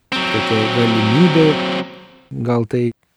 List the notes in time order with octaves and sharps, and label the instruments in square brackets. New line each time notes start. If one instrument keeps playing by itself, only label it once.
[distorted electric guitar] F#3 C4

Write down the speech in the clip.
tokiai galimybei, gal tai